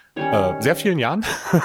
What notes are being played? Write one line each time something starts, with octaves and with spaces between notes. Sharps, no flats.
D#3 G3 C#4 C#5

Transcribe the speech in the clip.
äh, sehr vielen Jahren,